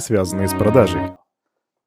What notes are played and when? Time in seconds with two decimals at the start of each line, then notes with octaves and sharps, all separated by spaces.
0.22 F#2 D#4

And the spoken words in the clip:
связанные с продажей.